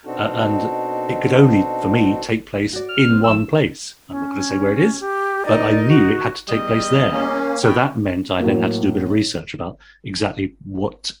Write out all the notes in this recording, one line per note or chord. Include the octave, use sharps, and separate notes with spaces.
B2 C4 D4 D#4 F#4 A4
F#4 D5
F6
B3 C5
F3 C5 E6
C#4
G4
D#4 A#4 D5 D#5
F#4
E2 G3 D#5
A#3 C#4
B2 B3 G5
A2 F#3 A#3